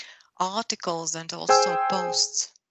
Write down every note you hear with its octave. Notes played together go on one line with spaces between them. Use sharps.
G#4 C5 G5 G#5 E6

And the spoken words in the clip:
articles and also posts,